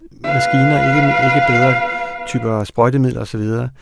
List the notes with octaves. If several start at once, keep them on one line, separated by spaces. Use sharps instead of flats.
B4 F5